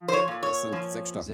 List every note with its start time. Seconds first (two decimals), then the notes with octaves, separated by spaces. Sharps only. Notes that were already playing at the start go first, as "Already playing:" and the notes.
Already playing: F3
0.08 C5
0.13 C#5
0.28 A#2
0.43 C#5
0.72 F3